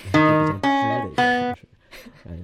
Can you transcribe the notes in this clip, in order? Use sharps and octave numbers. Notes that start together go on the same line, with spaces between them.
D#3
C#4
B3